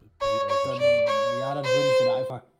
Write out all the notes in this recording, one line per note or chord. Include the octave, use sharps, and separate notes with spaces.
C#5
C#5
D5
C#5
C5